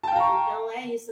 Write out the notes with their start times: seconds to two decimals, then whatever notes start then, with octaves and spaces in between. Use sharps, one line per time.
0.03 A5
0.08 G5
0.12 F5
0.16 A#5
0.20 C#6